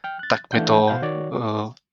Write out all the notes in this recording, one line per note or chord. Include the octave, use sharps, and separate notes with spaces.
G5 F6
F#6 A6
E3 A3 D4 F5 F#5 G6
B2 C5 F5 F#5 G6
D#3 F#4 C#5 D5